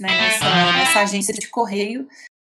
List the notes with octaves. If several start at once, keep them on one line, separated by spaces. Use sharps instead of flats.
E4
A3
D3
F3
F3
C4
E4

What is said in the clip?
né? Nessa, nessa agência de correio.